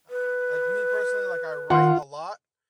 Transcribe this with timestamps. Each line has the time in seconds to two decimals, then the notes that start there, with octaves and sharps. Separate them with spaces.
0.10 B4
1.70 D#3 F4 F#5 C6